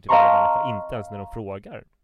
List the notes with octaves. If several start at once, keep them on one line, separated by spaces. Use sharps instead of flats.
D#5 F5 A5 A#5 C6 C#6